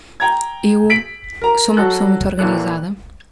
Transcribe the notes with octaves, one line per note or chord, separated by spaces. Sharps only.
G5 A#5 G#6
B6 D7 F#7
A#4 A#5
F#3 F#4 A4 F#6
D#2 A#2 E3 A4 F#6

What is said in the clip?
eu sou uma pessoa muito organizada